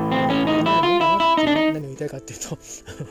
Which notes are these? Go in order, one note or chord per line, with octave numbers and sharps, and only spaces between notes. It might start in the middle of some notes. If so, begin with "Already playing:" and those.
Already playing: A2 E3
C4
C#4
D#4
E4
F4
E4
E4
D#4
D4
D#4